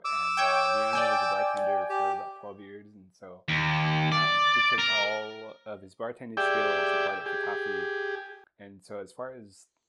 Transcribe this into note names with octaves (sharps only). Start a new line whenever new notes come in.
D6 E6
C#5 G5
D5 G5 G#5
G4
D#2
D5
A#4
G4 G#4 D5 E5 G5
G4 G#4